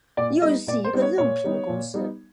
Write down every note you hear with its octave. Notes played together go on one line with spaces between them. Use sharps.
A#2 D5
G3 B3 D#4 D#5
A#2 D5
C5
G3 B3 D#4
C#5
A#2 C#5
G3 B3 D#4
A#2
G3 B3 D#4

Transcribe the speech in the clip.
又是一个日用品的公司，